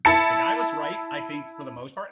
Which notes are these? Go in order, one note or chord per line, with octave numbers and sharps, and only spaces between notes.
E4 A5 C#7